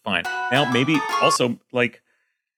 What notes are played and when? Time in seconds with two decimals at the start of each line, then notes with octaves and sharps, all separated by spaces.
0.25 F#4 F#5 B5
0.55 E4 E5 G5 B5
0.72 D6
0.94 A4 A#5 D#6
1.09 F4 G#4 C#6